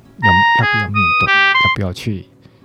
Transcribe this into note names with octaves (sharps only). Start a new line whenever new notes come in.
A#5
G#4
D#6
G4
C6